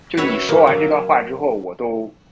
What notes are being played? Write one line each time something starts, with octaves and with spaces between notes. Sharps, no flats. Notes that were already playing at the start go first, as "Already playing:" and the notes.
F#4 B4 C#5 E5 F#5
A#3
F#3